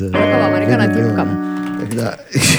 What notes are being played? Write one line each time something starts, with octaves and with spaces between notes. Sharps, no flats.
F#3 D4 C#5 D#5 C6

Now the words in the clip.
eh, Lahko vam Amerika vedno bil, natipkam. ne. Tako Da,